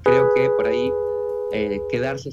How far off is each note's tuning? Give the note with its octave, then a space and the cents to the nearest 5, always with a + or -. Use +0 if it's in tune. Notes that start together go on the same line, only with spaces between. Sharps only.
G#4 +0 B4 +0